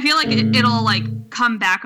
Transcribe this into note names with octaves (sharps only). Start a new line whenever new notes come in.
A2 C#3 A3 A#3